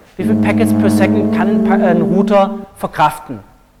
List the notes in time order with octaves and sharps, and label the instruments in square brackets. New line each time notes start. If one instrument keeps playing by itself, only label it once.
[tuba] G#2 [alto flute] A3
[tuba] G3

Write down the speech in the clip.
wie viel Packets per Second kann ein, ein Router verkraften.